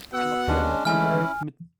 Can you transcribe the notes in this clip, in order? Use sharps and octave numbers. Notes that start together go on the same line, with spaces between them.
B3 F#4 F#5 E6
D#2 G#3 C#4 D4
E3 G#3 A3 C#4 E4 G#5 F6